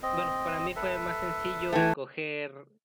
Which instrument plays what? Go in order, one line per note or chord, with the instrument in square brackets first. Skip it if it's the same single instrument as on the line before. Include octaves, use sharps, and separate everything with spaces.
[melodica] C4 D#5
A4 B4 E5
[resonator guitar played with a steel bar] E3 A3 [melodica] G5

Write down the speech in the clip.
Bueno, para mí fue más sencillo escoger